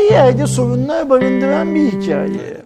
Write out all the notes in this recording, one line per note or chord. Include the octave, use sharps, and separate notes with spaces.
C2
G3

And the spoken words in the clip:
yerde sorunlar barındıran bir hikaye.